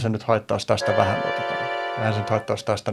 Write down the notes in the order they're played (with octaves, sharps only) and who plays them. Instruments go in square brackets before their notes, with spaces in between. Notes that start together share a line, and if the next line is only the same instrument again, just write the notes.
[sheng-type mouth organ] F4 A4 B4 [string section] G4 D5 [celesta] C#5 G#6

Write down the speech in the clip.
se nyt haittaa, jos tästä vähän otetaan. Ja nyt haittaa, jos tästä